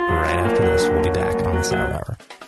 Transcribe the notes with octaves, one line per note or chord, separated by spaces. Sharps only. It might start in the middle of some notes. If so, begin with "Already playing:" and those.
Already playing: F4
F#3
F#2
F#2 A#3
F#3
D3
F#2
F#2
F#2
F#3
F#3